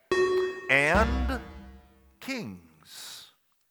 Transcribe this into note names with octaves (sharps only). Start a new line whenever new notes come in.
F#4
C2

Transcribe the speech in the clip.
And kings.